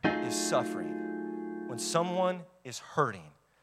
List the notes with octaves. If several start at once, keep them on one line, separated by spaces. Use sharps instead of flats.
F#3 A3 D#4 F4 G#4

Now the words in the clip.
is suffering, when someone is hurting,